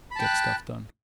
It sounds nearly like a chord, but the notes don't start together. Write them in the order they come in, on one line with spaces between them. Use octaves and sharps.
B5 A5 G5 F#6